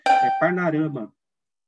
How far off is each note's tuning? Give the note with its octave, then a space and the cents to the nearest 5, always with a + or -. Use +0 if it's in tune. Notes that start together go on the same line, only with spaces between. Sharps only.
G5 -5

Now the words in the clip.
É Parnarama.